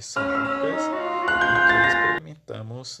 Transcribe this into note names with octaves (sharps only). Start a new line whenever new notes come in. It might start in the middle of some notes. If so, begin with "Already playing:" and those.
C#4 F6
E6
C#4
D#4
F#4
F4
F#4
F4 F#6
G6
G6
A6
A#6